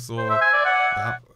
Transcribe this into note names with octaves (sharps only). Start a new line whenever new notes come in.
C5
E5
G#5
D5
F#5